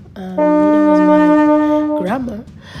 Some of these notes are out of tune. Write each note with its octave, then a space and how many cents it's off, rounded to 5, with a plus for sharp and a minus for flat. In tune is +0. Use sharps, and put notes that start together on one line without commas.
D4 +45